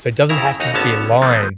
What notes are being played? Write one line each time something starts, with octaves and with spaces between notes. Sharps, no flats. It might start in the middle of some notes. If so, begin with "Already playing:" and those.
F2 C#3 E4 A#5
D#2 D#4 F#4 A#5
G#1 D3 B3 C#4 C#5 A5
D#3 F3 A3 B3 C4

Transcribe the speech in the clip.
So it doesn't have to just be a line.